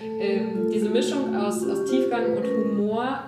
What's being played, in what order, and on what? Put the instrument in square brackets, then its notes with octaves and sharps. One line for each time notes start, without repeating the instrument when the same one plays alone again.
[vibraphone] A3 A4
A#4
A3
A4
F4
A3 F#4
A3
F4
C#4 G4
F4 C5
A3 B4
C#4 A#4